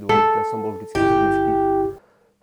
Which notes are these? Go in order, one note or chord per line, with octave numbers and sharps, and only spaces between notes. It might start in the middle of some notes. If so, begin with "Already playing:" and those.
A4
G1 E4 G4